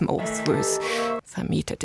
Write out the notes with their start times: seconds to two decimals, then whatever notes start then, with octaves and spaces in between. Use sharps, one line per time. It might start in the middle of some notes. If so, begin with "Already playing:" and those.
0.19 D#3 E3 A3 D#4 E5
0.45 G2 G4 A4
0.82 A#3 C#6
0.98 C5 E5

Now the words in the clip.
Molesworth, vermietet